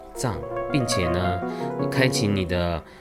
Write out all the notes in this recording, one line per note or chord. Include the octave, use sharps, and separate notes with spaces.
F4 A#4
A#2 B4
C#5
F4
C#5
B3 F5
D#5
A#2 C#5
F4 D#5
F3 F5
B3 F#4
G#4
C#3 A#4
B4
C#3 C#5
C#3
B3
C#2